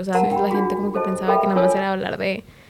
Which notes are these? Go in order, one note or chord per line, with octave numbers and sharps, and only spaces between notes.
A#4 F#5 A5 A#5
G5 B5
D4 D#4 F4 F#4 G#4
G4 A4 C5 D#5 A5
A4 A#4 D5 E5 G5 B5
D4 F4 C#5 G#5 A5 E6